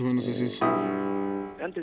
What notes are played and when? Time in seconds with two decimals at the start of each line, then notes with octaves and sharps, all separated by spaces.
0.17 G1
0.61 B1 G2 E4 D#6